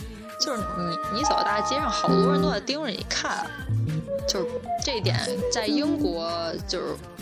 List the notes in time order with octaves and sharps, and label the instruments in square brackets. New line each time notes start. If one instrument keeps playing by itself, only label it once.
[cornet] D#5
[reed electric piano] G#5 A5
F3 C4 G4
[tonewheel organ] G#5
G6
A2
D#3
C#5
B4
F5
A#5
A#2
B4
B4
D4